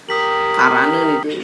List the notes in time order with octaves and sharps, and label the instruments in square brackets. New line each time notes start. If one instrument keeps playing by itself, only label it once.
[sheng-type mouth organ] G4 A#4 [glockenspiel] D#6 B6 F#7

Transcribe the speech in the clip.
karane niku.